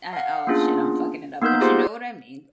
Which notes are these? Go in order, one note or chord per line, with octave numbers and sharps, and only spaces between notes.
F5 F#5
A#3 B3 C#4 D4 F4 G#4
A#3 B3 D#4 A#4 F#6 G6
F4 G4 G#4 C5 C6